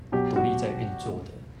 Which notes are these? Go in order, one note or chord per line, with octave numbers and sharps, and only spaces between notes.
B2 F#3 G4
F#4